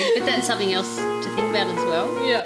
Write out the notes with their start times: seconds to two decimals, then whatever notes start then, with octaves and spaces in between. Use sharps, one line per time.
0.20 A#2 F#4
0.46 A#2
0.72 A#2
0.98 A#2 G#4
1.24 A#2
1.38 A4
1.50 A#2
1.76 A#2 B4
2.03 A#2
2.16 A#4